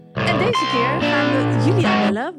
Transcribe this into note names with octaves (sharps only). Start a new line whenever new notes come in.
C2 A2
C2 C6
A#2 D4
G#2 F#4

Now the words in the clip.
En deze keer gaan we Julia bellen.